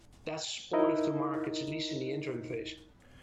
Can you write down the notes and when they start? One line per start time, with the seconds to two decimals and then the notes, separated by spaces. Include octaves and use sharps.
0.73 D#4 E4 A#4 D#5